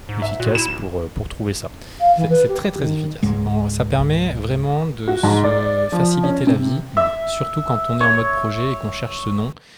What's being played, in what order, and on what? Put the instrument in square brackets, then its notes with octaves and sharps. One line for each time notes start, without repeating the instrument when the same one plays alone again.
[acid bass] G#2
[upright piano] E5
[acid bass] A#2 [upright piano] F#4
[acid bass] E4 [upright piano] E7
[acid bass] D1
[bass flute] F5
E3
B4
G4
D#3
[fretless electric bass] C#2 G#2 G#3
[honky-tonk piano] F#4
G#2
D5
F3
C#4
C3
[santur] E5
C#5